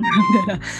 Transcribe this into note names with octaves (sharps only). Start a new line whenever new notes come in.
A#5
D6
C6